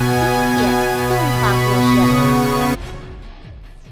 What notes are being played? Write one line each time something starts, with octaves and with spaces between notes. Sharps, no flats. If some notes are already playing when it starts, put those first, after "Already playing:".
Already playing: B2 B3 G#5
B2 B3 G#5
B5
C#6
D#6
C#3 B3 C#6